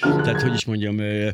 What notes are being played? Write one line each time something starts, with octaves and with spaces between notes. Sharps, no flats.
F#1 F#2 D3 F3 F6
F#6
G#6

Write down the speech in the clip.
Tehát, hogy is mondjam,